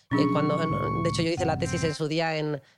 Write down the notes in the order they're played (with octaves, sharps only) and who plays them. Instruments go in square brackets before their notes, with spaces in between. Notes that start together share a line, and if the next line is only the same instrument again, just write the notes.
[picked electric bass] B2 F3 F#3 [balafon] C#4 D4 G#4 [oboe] C#6
[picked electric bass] C#2 A2 D#3
[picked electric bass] A1 F#2 C3 [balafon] F#5
[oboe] C4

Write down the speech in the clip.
eh, cuando, de hecho, yo hice la tesis en su día en,